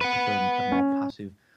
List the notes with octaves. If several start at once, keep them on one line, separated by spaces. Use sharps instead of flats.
B4 F#5
C#4